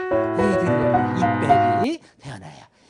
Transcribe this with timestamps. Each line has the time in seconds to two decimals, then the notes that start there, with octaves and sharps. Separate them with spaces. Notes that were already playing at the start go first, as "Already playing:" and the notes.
Already playing: F#4
0.11 A2 C#5
0.39 F#4 B4
0.52 C#5
0.66 B2 D5
0.81 D5
0.94 G#2 F#5
1.21 G#2 F5
1.49 F#4 F5